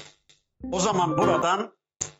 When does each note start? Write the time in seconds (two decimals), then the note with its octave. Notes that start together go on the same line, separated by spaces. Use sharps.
0.60 C2 C4
0.91 D3 E3
1.08 C5 D6
1.22 F2 C3 F4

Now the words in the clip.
O zaman buradan